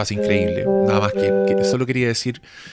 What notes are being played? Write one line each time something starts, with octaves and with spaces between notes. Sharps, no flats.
G#3 C5
G3
G3 B4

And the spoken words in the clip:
hace increíble, nada más que solo quería decir